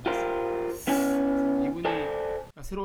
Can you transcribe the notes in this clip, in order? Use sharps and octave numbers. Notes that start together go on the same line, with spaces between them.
F4 G4 A#4 C5
B3 C#4 E4 C#5 G#5
A4 C5 D5 G#5 A5